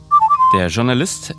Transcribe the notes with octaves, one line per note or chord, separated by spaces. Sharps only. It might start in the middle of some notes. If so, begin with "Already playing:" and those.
D6
A5
D6
C6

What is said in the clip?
Der Journalist